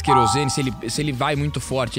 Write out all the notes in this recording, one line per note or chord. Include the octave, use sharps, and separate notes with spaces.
G5 G#5 A#5 B5 D6 E6